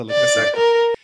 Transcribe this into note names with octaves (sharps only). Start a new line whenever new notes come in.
D5
A#4